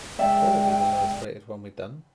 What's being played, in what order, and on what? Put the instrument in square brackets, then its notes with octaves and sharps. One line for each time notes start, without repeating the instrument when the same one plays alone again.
[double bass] G#3 [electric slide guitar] D5 E5 [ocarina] G5